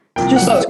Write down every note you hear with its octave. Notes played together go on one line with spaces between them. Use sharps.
C2 C3 F3 A#3 G5
F#5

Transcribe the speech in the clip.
Just Both.